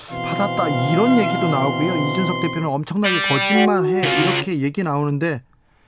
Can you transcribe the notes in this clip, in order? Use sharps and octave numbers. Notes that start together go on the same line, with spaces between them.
B2 E3 C4 F5 C6
D5 G5
F#4
C#3 F4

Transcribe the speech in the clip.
받았다 이런 얘기도 나오고요. 이준석 대표는 엄청나게 거짓말해 이렇게 얘기 나오는데